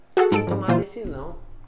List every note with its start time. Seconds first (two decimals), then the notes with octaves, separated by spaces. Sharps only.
0.17 F#4 G#4 A4 F#5
0.32 G#2 A4 D7
0.47 F2 G#2
0.68 A#2 E3 F4 C5